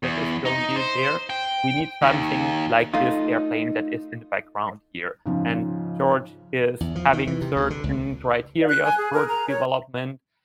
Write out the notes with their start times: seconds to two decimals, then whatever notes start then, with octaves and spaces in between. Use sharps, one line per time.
0.03 E2
0.45 D#4
0.76 C5
1.30 G5
2.02 D#2
2.94 A3 D#4 F4
5.26 G#2 C#3 F3
6.81 E2
6.95 F3
7.13 D#3
7.27 E3
7.41 C3
7.56 D2
7.70 D3
7.84 C#2
8.69 F#6
8.84 G#5
8.98 G#4
9.13 A#4
9.28 A#5
9.49 C#5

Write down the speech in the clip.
that is still needed there. We need something like this airplane that is in the background here. And George is having certain criteria for the development